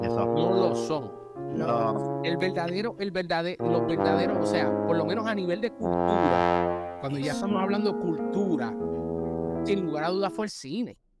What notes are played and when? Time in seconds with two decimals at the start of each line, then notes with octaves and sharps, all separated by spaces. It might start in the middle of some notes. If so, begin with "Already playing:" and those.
Already playing: A#2 G#4
0.12 G#4
0.36 G4
1.36 C#3 F4
1.74 E4
3.60 A#2 G4
3.67 F4
3.76 E4
3.84 F4
3.96 G2
4.14 C4
4.24 C#4
4.34 G#2 E4
4.52 C4
4.71 C#4
5.08 C4
5.83 F2
7.22 C4
7.32 A#3
7.51 G#3
7.69 G#3
7.88 A#3
8.19 A#3
8.24 C4
8.44 A#3
8.80 E2 G#4
9.09 G#4
9.18 G4
9.55 E4